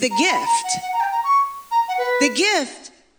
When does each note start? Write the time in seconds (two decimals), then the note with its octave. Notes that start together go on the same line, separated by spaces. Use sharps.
0.11 A#5
0.29 B5
0.46 A#5
0.64 F#5
0.82 F#5
0.93 A#5
1.00 G5
1.12 A#5
1.24 C#6
1.71 A#5
1.88 F#5
1.98 B4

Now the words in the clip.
the gift? The gift